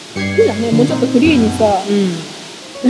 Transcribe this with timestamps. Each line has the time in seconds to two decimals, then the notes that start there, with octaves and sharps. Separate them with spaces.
0.16 G2 G4 G#6 C7 C#7
0.72 D3 F3
0.88 A#2 C4 D#4
1.25 F#2 B2